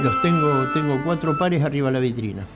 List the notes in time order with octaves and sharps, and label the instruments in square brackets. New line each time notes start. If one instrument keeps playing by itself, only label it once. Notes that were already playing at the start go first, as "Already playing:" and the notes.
Already playing: [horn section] C4 [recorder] E6
[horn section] D4
[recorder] E6